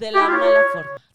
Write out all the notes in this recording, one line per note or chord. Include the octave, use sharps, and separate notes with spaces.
G4
E4
F4
C#5